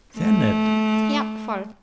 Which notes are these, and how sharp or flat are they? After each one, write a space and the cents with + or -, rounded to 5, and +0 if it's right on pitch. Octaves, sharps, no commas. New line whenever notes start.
A3 -25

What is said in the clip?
Sehr nett. Ja, voll.